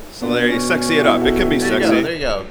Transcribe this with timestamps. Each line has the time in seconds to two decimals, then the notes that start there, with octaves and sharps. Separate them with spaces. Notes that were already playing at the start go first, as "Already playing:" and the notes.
0.22 B2 B3 D4
0.48 C#4
0.75 C#4
1.01 E4 G4
1.21 F#4 A4
1.41 E4 G4
1.61 F#4 A4
1.81 A2 E4 G4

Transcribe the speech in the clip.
So there you sexy it up. It can be There sexy. you go. There you go.